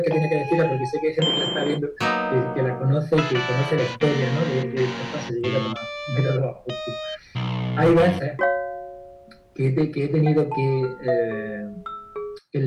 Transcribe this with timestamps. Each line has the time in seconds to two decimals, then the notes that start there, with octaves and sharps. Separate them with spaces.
0.13 G#5
1.22 D3 F3 G7
2.00 F#3 A#3 B3 D#4
3.18 G#4 A4 B4 E5
3.35 F3 E4 D5 F#5 A5
3.78 A#2 B4
4.01 F#3 A#3 D5
4.20 C#3 F3
4.77 F#2 A#2
5.44 A2
5.76 D5
6.70 D#5
7.35 B1
8.00 F#2
8.39 F#4 C#5 F5
10.26 F#5
10.51 A5
10.83 B4
11.08 E5
11.31 G#4
11.86 E6
12.16 G#4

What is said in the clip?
que tiene que decirla porque sé que hay gente que la está viendo, que, la conoce y que conoce la historia ¿no? de, esta frase de vete a tomar, por culo. Hay veces que, he tenido que, eh, en